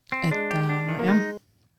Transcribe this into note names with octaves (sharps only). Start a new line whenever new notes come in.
C4
G#3 D4
G4
D4
D#3
A#3
G#3 D#4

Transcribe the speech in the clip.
et äh, jah.